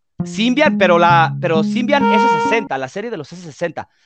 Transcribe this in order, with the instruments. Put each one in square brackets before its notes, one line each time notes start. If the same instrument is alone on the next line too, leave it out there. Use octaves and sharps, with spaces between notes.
[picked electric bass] F3
G#3
C#3
G#3
[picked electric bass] G#3 [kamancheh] A#4
[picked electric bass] C#4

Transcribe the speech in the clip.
Symbian, pero, la, pero Symbian S60, la serie de los S60,